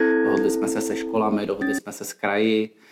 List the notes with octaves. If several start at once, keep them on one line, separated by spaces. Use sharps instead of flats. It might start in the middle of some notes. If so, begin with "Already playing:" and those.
Already playing: C4 E4 A4 G#6
C#4 A6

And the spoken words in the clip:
Dohodli jsme se se školami, dohodli jsme se s kraji,